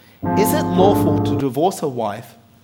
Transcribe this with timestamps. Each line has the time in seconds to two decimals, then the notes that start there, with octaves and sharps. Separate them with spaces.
0.23 G#1 G#2 F3
0.76 A#1 G#2 F3 A3 D4